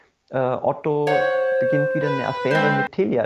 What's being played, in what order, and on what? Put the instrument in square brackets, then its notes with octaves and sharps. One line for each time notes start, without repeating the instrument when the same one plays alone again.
[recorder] C5 [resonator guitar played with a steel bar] C#5 F#5
[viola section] B4
[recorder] G#3 [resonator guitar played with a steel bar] C4 C5